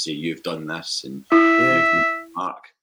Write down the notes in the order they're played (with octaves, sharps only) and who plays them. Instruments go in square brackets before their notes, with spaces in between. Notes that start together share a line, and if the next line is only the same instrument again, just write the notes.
[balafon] E4 [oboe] E5